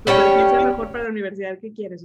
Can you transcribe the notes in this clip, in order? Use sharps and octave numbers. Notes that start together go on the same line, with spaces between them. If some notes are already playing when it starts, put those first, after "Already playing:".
G3 C#4 C#5 G5